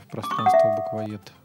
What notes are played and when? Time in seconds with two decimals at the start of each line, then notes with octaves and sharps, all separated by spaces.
0.23 D6
0.31 C#6
0.39 D#6
0.46 F#5
0.54 E5